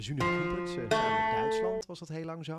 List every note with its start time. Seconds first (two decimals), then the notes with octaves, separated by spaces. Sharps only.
0.20 F3
0.91 A3